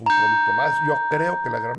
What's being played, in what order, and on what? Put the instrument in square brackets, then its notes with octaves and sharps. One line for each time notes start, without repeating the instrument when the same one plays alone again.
[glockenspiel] A#5 G6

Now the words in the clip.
un producto más. Yo creo que la gran